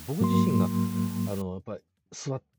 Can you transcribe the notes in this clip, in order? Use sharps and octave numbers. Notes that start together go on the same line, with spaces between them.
G#2 F#3 A#3 C6